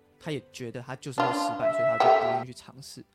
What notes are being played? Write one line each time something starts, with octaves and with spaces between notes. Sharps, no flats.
D4 F4
E5
A3 G4 G5